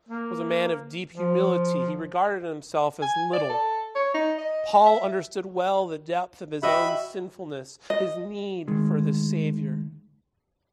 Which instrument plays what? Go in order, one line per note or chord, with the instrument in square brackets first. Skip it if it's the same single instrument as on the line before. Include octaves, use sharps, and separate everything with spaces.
[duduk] A#3
F3
[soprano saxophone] G#5
D5
A4
C#5
D#4
D#5
E5
[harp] F#4 D#5 G5 [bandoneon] E5 B5
[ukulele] D#5
[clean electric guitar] D2 D#3 G#3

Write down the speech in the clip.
was a man of deep humility. He regarded himself as little. Paul understood well the depth of his own sinfulness, his need for this Savior.